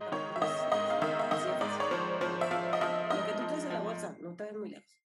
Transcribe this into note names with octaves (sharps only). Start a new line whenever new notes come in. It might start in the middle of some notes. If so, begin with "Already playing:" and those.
Already playing: G#2 D#5
D#3 C#5
E5
D#3 D#5
G#2 D#5
F5
D#3 E5
E5
D#3 D#5
G#2 D5
C#5
F3 C5
F3 C5
E5
F3 F5
D#5
F3 E5
G#2 D#5
F3
F3